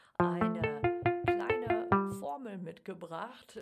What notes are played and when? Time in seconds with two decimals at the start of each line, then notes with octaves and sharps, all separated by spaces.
0.20 F3
0.41 A3
0.64 A4
0.84 F4
1.06 F4
1.28 F4
1.50 A4
1.70 F4
1.92 G3